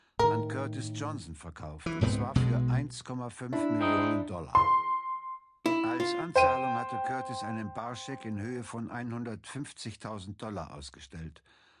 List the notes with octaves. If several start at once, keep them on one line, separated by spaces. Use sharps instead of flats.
A2 D#3 A#4
E3
C#2 G#2 B3 C4
B1 B2 G#3
D4 E4
G#3 C4 D#4
C6
E4
F4
C5 G5 D#7